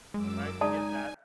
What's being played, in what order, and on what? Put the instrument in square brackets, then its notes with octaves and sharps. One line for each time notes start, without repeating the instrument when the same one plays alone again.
[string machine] F#2 D6 E6 [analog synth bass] G#3
[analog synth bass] G#3 [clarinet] D#4 [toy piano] D5 A5 D#6 [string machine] G#5